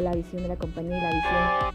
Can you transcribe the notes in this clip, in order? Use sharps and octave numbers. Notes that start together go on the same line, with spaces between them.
G#5
G4 C5 D5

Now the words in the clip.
la visión de la compañía y la visión